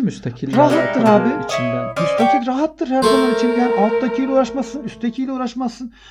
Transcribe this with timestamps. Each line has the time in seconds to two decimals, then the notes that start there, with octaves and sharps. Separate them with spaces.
0.53 C3
0.70 G3 G#3 D#4 E4
1.06 G#3 A#3 A5
1.49 E4 C#5 D#5
1.96 C#4 C5 D5 D#5
2.18 G4 C#5 G5
3.02 A3 A4 A#4 C5